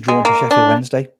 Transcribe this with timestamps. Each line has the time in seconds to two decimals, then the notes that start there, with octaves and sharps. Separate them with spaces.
0.08 G#3
0.25 A#3
0.51 D4